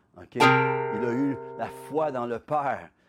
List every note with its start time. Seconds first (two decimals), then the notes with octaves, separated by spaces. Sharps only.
0.40 C3 F4 G#4 A#4 G5 A5